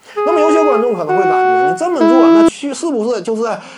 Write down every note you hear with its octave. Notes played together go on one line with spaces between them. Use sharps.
G#4
F#4
E4